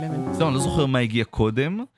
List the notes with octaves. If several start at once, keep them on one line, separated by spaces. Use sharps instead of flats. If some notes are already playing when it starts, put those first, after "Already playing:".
Already playing: F#5
C3
F#2
F#2
F3 G#5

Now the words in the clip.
זהו, אני לא זוכר מה הגיע קודם,